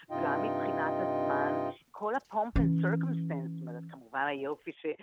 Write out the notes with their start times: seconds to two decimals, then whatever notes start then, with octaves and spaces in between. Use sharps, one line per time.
0.11 G2 C3 D#4 F4 D#5 G5
2.56 E3 C#4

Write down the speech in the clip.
גם מבחינת הזמן, כל ה-pomp and circumstance, זאת אומרת, כמובן היופי ש,